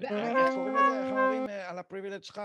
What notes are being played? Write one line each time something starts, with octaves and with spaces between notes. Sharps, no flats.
G#3
A#3
C4 C5
C#5
C5